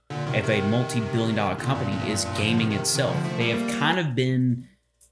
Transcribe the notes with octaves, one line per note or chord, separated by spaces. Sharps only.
A#2 D3
C3 D#3
C3 D#3
A#2 D3
G2 A#2
G2 A#2
C3
G2 A#2
G2 A#2
D3 F3
C3 D#3
C3 D#3
C3 D#3
D3 F3
F3 A3
G3 A#3